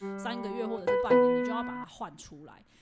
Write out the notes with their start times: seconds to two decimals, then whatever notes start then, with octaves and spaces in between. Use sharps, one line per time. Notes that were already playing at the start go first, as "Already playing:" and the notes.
Already playing: G3
0.87 B4
1.10 B3 B4